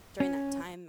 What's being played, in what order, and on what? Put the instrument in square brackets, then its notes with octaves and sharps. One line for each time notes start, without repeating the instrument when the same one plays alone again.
[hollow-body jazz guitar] C#4